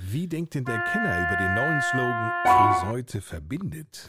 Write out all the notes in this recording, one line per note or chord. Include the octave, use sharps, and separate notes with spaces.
F4
F#5 B5 C#6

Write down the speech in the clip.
Wie denkt denn der Kenner über den neuen Slogan Friseute verbindet?